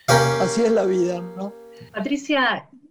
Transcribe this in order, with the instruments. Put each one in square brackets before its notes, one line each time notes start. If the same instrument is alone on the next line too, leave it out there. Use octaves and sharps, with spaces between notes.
[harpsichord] A#3 C#4 G4 F5